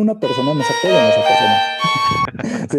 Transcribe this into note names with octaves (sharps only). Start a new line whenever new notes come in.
B4
A#4 A#5
A#3 D#5
G5 A5
C#6